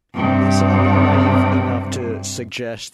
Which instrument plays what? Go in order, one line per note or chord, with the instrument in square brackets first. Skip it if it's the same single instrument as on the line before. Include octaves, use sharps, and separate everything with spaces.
[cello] G2 C3